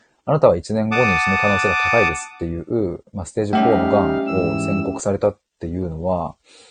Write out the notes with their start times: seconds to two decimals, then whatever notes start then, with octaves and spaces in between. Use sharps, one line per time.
0.92 F#5 A5 D6 D#6
3.53 G3 A3 C#4 D#4 G4 E5 F5
4.27 G#2 E3 E6